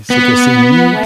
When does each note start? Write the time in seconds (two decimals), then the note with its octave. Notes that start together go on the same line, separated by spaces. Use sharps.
0.10 B3